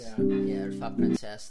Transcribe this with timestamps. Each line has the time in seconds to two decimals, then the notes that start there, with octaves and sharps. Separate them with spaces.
0.18 C3 G3 D4 G4
0.97 B2 F#3 A3 E4 G4